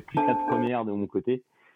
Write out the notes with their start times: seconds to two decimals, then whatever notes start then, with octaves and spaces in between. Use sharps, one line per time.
0.17 D4 A4 C5 A5
0.48 D4 A4 C5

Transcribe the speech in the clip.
plus la première de mon côté